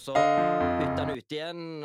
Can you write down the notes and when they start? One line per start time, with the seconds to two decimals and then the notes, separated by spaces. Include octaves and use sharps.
0.15 D3 D#5 F5
0.38 F3
0.60 F2
0.81 F#1